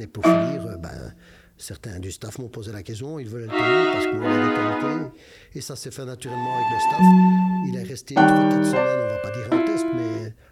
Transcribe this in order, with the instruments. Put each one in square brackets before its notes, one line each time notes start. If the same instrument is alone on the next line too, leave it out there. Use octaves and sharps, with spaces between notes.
[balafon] F3 E4 E5
[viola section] D#4 F#4 E5 F5
B3 D#4 F4 G#4 B4
[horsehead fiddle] A5
[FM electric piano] F#3
[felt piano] D#3 G3 C#5 G5 F#6
C5 D5
E4 F4